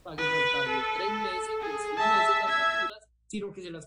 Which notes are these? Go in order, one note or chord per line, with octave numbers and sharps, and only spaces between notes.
B4
A4
G#4
E5 A5
E5 G#6